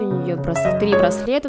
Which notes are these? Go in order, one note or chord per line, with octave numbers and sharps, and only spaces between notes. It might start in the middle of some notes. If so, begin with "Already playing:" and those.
Already playing: B3
C#3
C#3
E5
F#2 D#5
G#3 C#5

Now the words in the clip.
у нее брас... три браслета